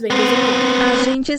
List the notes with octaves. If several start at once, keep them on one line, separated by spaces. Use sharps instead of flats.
B3 C4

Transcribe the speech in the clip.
vendas online. A gente